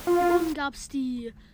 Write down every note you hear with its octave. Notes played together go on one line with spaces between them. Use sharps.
F4